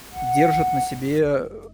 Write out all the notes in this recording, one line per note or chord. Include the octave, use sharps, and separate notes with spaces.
F#5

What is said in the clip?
держит на себе